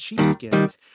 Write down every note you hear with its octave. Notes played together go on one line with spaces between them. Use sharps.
D#2 D#3 G3
D#3 G3